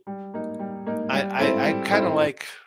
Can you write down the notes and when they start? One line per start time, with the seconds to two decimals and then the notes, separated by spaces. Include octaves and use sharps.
0.07 G3
0.34 A#3 D#4
0.59 G3
0.86 A#3 D#4
1.13 G3
1.39 C4 E4 A4 C5
1.65 G3
1.92 C4 E4 A4 C5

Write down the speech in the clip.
I I, I kind of like